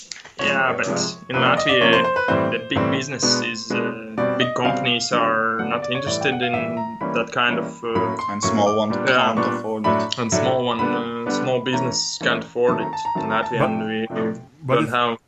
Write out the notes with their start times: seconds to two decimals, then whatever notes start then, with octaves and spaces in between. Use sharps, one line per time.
0.39 C3 F3 G#3 C#5
0.86 C3 F3 G#3
1.34 C3 F3 A#3 C#4 B4
1.46 D5
1.57 D#5
1.69 D5
1.81 C3 F3 A#3 C#4 C#5
1.93 C5
2.04 C5
2.16 B4
2.28 A2 E3 G3 C4 C5
2.75 A2 E3 G3 C4
3.23 B2 G#3 B3 D4
3.70 B2 G#3 B3 D4
4.17 B2 G3 C4 D5
4.41 D#5
4.64 B2 G3 C4 F5
5.12 D3 F#3 B3 D4
5.59 D3 F#3 B3 D4 F#5
5.70 D5
5.82 D5
5.95 C#5
6.06 A2 E3 G3 D5
6.21 G5
6.32 F#5
6.42 F5
6.53 A2 E3 G3 E5
6.77 A#5
7.01 E3 G3 A#3 C#4 B5
7.48 E3 G3 A#3 C#4
7.95 A2 F#3 A#3 C#4 B5
8.19 C6
8.43 A2 F#3 A#3 C#4 C#6
8.66 D6
8.90 A#2 G3 B3 D4
9.37 A#2 G3 B3 D4 C#6
9.84 A2 F#3 A3 D4 B5
10.32 A2 F#3 A3 D4
10.79 D3 G3 B3 D4 B5
11.26 D3 G3 B3 D4
11.73 E3 A3 C#4 A#5
12.20 E3 A3 C#4
12.67 D#3 F#3 A3 C4 A5
12.80 A#5
12.93 A5
13.05 A#5
13.15 D#3 F#3 A3 C4 A5
13.30 A#5
13.43 A5
13.62 C3 F3 A3 D4 G5
14.10 C3 F3 A3 D4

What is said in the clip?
Yeah, but Alright. in Latvia, the big businesses, uh, big companies are not interested in that kind of, uh, And small one Yeah. can't afford it. and small one, uh, small business can't afford it in Latvia, But- and we but don't it's, have.